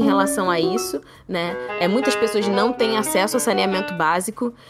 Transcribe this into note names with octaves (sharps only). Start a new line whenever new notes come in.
C#4
D5
F4
F#4
E6
B2
G#3
G#4
G#3
A#2
B3
C3
D#4
D3
F#4
D4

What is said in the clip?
relação a isso, né? É, muitas pessoas não têm acesso a saneamento básico,